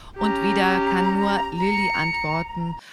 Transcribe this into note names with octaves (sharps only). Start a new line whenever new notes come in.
C#4 G4 A#5
C#7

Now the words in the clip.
und wieder kann nur Lilly antworten.